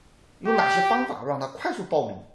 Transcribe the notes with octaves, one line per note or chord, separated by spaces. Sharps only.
G4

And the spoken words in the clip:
用哪些方法让他快速报名